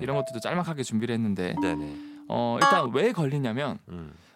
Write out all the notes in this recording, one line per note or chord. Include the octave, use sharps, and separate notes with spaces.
E5
D4
C#4 C#6 D6